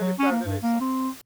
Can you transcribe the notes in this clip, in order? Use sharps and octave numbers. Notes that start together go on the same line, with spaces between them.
F#3
C#4
A#3
G2
A#3
C4